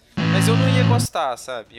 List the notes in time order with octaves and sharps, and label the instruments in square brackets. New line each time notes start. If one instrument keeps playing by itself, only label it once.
[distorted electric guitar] A2 E3